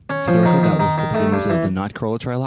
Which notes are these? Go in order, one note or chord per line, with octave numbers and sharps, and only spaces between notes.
C#4
F3
D#3
D#3
D#3
D#3
A3
G2
E3